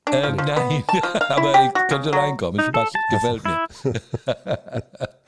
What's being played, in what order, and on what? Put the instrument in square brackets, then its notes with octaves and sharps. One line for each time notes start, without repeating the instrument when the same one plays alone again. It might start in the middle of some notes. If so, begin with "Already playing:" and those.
[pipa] D4
F3
F3
B3
A5
F3
F5
E4
G4
F#4
C#3
F#3
[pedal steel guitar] D#4
A4
A5
E4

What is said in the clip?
Ähm, nee. Nein, aber ich könnte reinkommen. Es passt, gefällt mir.